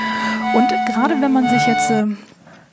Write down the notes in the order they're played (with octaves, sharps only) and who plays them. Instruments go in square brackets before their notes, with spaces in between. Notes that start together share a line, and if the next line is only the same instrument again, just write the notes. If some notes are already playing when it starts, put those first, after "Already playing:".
Already playing: [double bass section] A3 [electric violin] B5
[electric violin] F#5
[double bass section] A3
[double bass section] D3 [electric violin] F#5